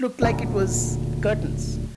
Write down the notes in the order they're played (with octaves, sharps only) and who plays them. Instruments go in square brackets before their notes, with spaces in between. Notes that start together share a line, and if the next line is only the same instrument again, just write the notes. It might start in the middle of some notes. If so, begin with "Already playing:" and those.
[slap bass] D1 A#2 D3 F#3